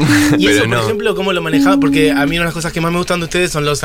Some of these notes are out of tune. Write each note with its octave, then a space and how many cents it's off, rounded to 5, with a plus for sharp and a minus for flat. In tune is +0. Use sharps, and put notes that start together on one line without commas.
D4 +15
G#4 -15
C#4 +10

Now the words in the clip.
Y eso, por no. ejemplo, ¿cómo lo manejaba? Porque a mí una de las cosas que más me gustan de ustedes son los